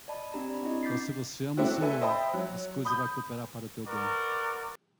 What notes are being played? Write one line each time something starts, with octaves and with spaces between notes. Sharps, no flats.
D5 D#5 A5 B5
C4 D4 G4 A#5
D5 B5
C4 D4 E4 D#5
D6 G6 A6 B6 C7
A3 C4 D4 E4 F#4
A4 B4 E5 G#5
C5 D#5 E5 G5 A5 B5
F#3
B5 D#6 G6
F#4 A#4 B4 D5